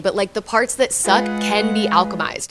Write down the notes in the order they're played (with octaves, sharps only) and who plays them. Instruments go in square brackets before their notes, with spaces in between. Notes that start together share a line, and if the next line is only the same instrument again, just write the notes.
[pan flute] G#3 [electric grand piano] F4 G#4 B4 [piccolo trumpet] F#5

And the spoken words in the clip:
But like the parts that suck can be alchemized.